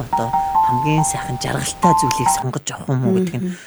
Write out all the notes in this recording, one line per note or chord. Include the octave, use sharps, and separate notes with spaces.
G5 A#5
G5 A#5
A5 C6
G5 A#5
A5 C6
G5 A#5